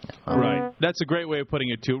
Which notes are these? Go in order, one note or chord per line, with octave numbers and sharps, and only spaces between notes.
C#3 B3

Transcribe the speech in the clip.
Oh. Right. That's a great way of putting it, too.